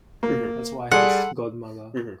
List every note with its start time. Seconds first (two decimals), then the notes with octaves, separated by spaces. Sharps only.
0.23 A#3
0.91 G3 G#4 A4 D5 F#5 C6